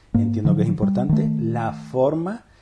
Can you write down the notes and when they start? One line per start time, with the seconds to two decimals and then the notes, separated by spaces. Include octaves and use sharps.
0.14 G#2 A#3
0.45 D3 F3 F#3
0.82 G3
1.09 D#3 A3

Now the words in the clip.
entiendo que es importante la forma